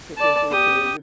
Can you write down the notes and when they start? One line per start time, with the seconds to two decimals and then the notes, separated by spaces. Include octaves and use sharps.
0.17 D5 A5
0.51 G4 D#6